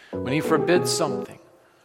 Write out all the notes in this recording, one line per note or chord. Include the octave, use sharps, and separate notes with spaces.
F#2 B4
B4
D#3 G#3 B3 A4
G#4
G4
B2 G#4
G3 B3